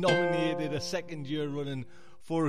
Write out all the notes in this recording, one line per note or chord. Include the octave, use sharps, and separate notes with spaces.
F3 C5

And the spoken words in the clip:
nominated a second year running for